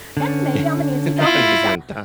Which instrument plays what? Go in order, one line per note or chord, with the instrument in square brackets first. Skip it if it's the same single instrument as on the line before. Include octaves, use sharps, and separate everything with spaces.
[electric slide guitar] D3 C#4
[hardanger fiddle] E4 F4